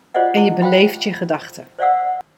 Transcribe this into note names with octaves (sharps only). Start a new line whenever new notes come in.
F4 G#4 C5 D5 D#5 F#5
E4 G#4
C5 F5 G5 B5
C5 D5 F5 F#5 E6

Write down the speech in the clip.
en je beleeft je gedachten.